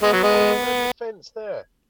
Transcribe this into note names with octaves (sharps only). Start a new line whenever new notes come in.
G#3 B3
F#3
G#3